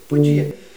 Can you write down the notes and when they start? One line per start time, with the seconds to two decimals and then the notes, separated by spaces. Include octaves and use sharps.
0.12 D3